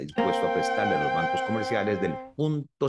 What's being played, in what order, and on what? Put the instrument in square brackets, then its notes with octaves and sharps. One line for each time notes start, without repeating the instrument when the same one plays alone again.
[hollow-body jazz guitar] A#3 [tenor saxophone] C4 [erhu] G5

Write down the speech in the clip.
dispuesto a prestarle a los bancos comerciales, del punto